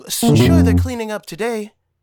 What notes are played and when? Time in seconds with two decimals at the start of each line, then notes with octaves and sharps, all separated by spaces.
0.23 A#3
0.28 D3
0.34 A2
0.39 B2
0.45 F2